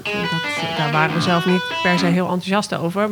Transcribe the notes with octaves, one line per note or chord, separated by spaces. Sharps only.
G#3
B4
D4
E3
A#3
F#3
D2
F#4
B4
E4
F#2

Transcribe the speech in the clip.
Dat, daar waren we zelf niet per se heel enthousiast over.